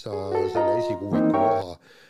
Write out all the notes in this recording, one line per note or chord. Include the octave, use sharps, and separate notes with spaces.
G#4
F#4 A4
F4 D#5 A#5
E3 A#3 C4 D#4
A#4 C#5 E5 G5 C#6